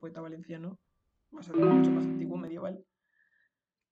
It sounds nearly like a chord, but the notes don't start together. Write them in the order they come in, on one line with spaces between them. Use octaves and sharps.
E4 E3 F#4 G3 C4